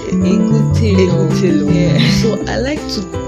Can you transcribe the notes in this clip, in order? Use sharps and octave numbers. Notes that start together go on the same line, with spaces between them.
F#3
A3
D3
F#2
F#3
C#3
G3
D4
E3
C#3
G3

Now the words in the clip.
a good a tailor. good tailor. Yeah. So i like to